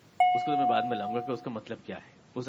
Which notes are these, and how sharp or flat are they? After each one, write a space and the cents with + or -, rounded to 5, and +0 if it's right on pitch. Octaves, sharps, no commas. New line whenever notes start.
F#5 -30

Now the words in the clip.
اس کو تو میں بعد میں لاؤں گا کہ اس کا مطلب کیا ہے، اس